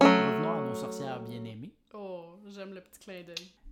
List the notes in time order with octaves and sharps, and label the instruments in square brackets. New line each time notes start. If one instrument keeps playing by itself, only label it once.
[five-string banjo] F#3 A3 C#4